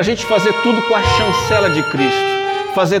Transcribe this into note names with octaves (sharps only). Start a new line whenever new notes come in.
A#4 C#6 F6
B3 F#4 C6
A4 F6
G4 E6
G#4 G5